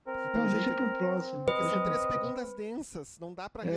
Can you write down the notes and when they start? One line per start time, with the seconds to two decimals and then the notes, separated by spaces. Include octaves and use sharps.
0.07 C4 A#4
1.48 B4 D#5